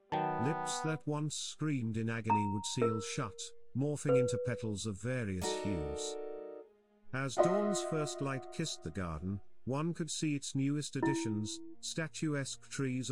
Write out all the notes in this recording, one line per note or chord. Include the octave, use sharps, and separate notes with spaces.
D#3 F#3 B3 G5 A5
A#5
A#4
B4
D#4 F#4 A4 A#4 D5 D#5
F4 F#4 D#5 E5 C6
E4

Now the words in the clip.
Lips that once screamed in agony would seal shut, morphing into petals of various hues. As dawn's first light kissed the garden, one could see its newest additions, statuesque trees